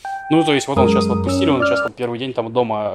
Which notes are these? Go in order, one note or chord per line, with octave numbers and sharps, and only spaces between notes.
G5
F#2 G#3 A#4 D#6
C#4 E6
D5 F6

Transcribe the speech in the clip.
Ну, то есть вот он сейчас вот отпустили, он сейчас вот первый день там дома